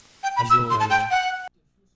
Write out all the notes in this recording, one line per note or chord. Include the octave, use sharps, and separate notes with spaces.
G5
B5
E6
C6
A5
G5
F#5